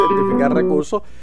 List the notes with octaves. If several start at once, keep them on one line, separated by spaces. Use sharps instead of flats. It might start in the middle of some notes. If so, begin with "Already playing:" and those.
Already playing: B5 D6
G3
B3
F#3